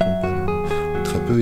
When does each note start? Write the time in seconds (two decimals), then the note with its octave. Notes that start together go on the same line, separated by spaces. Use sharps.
0.01 F#3 E5
0.24 F#4
0.32 D#2
0.48 G#4
0.64 D#2
0.71 G#4
0.95 F#3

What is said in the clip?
qui de, ou très peu.